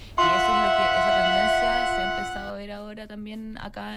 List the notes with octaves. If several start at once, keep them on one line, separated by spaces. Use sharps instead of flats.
F4 E5 F#5 C6